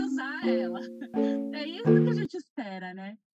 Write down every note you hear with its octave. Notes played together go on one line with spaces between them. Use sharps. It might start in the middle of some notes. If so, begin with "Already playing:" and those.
Already playing: C4 D#4
A#3 F4 C5
A3 C#4 A4 C#5
D#3 A#3 F4 A4